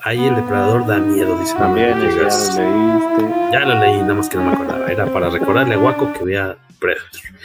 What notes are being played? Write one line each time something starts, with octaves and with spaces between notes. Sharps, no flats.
B3
B3
D#4
E4
F#4
G4
F#4
E4
F4
F#4
D#4
C#4
C4
C4
C#4
D4